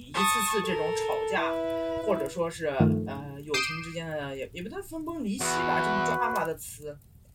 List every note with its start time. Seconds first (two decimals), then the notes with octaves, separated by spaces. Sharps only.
0.13 A5 C#6 D#6
0.65 A4 A#4
1.38 E4 B4
2.03 E4
2.80 G2 D#3 F3 A3
3.54 D6 D#6 G6 C7 D7 E7
5.41 E2 F#4 B4